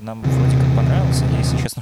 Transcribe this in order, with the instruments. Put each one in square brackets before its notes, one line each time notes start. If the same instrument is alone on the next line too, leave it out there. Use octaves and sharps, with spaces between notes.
[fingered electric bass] D#1 C3 E3